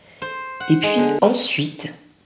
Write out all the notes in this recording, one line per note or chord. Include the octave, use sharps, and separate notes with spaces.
C5
F#5
G#3
D3